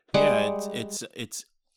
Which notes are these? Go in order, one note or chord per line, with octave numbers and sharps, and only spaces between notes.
G3 G#3 F#5 D6